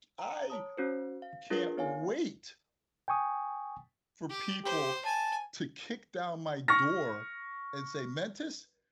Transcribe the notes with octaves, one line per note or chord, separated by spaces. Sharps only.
A#5
C#5 A5 D#6
C#4 F#4 C5
F5
D4 F4 G#4 A#4 B4
B3 C#5 F5 G#5
G5 G#5 C#6 D#6
G4
G4 C5
G#5 A5
C#6 F6 A#6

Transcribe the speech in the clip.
I can't wait for people to kick down my door and say, Mentis,